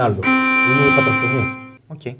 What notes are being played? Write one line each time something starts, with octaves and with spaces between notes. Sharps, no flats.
C4 D7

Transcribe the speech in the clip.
άλλο. Είναι η πατροκτονία. Οκ.